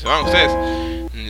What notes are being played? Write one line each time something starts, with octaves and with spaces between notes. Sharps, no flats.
C6
E2 E4 C5 G#5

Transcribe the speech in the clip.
se van ustedes? Le